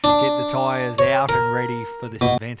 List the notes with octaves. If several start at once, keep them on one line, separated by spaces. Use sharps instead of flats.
D4
C#5
A#4
B2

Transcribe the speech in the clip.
get the tyres out and ready for this event.